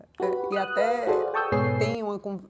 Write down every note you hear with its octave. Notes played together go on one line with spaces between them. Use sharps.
F#4 G4 B4
D#6 F#6
B4 F5
F#4 G#4 A4 C5 D5
G5 A5 C#6 D#6 E6 G6
G#2 B2 G#4 B4 C#5 C7